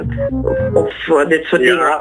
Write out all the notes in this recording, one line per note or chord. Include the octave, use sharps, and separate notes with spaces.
C#2 A#2
C#5
B1 C4
C5
F#2 B2 G#3
G#4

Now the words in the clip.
of, of dit soort dingen.